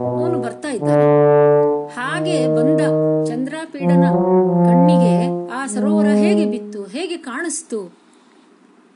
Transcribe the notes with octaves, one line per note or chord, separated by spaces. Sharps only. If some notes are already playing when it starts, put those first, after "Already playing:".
Already playing: B2
D3
D#3
F3
F#3
F3
G#3